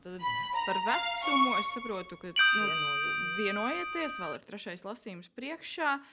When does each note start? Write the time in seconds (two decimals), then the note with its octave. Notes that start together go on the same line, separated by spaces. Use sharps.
0.20 B5
0.53 A#5
0.88 F5
1.23 C#6
2.36 D#6 G6 D7 F#7